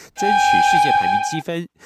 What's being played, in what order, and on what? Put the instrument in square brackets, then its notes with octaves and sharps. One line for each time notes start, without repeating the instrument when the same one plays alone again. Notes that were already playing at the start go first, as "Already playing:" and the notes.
[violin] G5 G#5